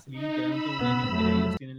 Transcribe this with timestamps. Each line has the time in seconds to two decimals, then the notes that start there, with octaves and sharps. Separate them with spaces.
0.13 D#4
0.48 B5 E6
0.80 B2 B3
1.10 F2 F#3 A3